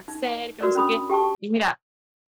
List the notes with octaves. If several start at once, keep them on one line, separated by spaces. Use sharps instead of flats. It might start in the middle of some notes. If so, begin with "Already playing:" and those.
D#4
F#4 A#4 B4 D5
C#4 D4 B5 D#6
G4 G5 A5 C#6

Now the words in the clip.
hacer? Que no sé qué. Y mira,